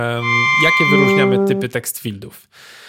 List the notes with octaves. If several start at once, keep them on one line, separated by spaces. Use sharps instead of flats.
C6 D6
G3